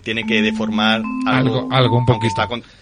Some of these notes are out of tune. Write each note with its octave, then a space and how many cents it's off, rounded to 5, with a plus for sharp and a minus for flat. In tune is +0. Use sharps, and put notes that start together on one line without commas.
A3 -5
C4 -20
A5 +40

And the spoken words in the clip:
Tiene que deformar algo, Algo- algo, un poquito. está con-